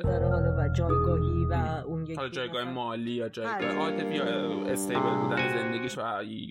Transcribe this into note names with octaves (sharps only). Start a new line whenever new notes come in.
E1 C3 A#4 C#5
F6
D#4 G#4 D#6
G2 A#3 F4 C#5
C3 G#4
F#4 C5 G#5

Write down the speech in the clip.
نظر حالا و جایگاهی و اون یکی حالا جایگاه مثلا- مالی یا جایگاه جا. عاطفی یا stable بودن زندگیش و